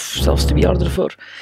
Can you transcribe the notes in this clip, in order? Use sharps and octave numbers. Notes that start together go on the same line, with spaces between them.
G#1 C#2 B2